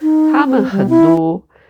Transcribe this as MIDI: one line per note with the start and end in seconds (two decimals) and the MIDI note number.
0.01 0.42 63
0.47 0.71 60
0.71 0.87 55
0.89 1.13 64